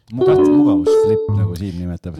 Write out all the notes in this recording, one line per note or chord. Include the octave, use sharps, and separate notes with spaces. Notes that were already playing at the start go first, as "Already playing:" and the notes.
F#4
D4
A4
G#2